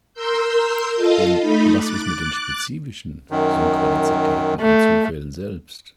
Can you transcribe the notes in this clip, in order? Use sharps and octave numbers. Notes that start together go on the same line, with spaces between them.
A#4 C6 E6 G6
F4 A4 D#5 F5
A3 D#4 B5
D6 F#6 A6
F#2 D#3
A3